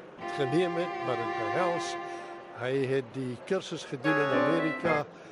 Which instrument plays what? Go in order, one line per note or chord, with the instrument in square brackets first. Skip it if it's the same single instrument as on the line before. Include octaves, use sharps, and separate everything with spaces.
[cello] F4 G4
[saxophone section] D3 G#4 C#5 [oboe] G#5
[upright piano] C4 D4 [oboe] D5
[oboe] E5
[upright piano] B1 C7 [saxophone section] B2 [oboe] G#4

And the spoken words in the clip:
geneem het, wat dit behels. Hy het die kursus gedoen in Amerika